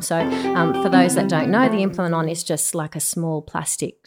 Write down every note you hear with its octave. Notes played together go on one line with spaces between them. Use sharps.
F2 C3 F3 A4
A4
G4
G4
G4
D2 C3 E3 C4
B3
G3
B3
F3 A3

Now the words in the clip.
So, um, for those that don't know, the Implanon is just like a small plastic